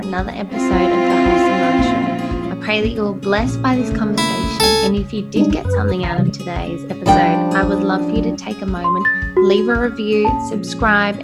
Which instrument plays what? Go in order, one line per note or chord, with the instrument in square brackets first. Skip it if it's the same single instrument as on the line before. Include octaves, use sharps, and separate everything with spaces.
[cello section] C4 E4 F4
[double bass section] A#1
A3 A#3
[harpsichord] E4
[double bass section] C#2 [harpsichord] A4 G#5
[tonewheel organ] G3 G#3 D4 D#4
F#2 B4
F5 A#5
C3 E3 F#3 G3
[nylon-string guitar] F3 G3 D4 G5
[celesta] C6
A6
F#4
F6
A5